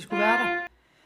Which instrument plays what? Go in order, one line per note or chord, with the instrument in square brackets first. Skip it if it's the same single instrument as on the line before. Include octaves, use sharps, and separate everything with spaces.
[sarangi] F4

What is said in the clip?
skulle være der.